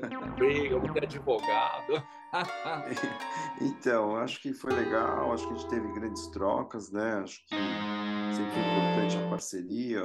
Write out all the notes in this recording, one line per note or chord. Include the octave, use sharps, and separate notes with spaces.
C4
A1
C4
F#1
C#2
D#3
D4 A#5
F#4 D5 F5
C#5 G#5 B5
C4 A#5
E2 E4 G4 G#4
G#3 D#4 C5
F3 G3 D4 A4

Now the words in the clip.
não tem briga, não tem advogado. então, acho que foi legal, acho que a gente teve grandes trocas, né? Acho que sempre foi importante a parceria,